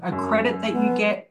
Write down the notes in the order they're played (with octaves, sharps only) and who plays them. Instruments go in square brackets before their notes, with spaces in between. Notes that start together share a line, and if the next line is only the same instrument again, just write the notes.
[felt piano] F#2
[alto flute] B3